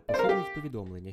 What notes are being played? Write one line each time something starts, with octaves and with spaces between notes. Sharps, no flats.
D5
C5
A#4
F5
G4